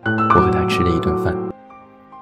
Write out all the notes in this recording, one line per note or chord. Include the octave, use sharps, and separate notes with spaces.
A2 F#6
E6
D6 F#6
F#3
F#3
F#3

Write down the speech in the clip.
我和他吃了一顿饭。